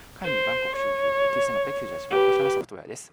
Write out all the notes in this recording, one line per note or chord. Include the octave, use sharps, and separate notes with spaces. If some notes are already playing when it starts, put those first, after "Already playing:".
C5
C#5
G4 B4